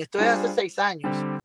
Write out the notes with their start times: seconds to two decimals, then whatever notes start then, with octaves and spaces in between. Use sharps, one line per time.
0.18 G3 D4 F4 G#4 C5
1.04 D3 G3 C4 G4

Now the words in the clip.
Esto es hace seis años.